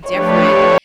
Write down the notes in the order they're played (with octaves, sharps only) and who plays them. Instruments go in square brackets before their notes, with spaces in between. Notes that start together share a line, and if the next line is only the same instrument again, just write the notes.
[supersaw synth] F3 A3 D4 G4 B4 [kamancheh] C#5